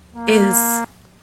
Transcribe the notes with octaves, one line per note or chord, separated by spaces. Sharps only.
A#3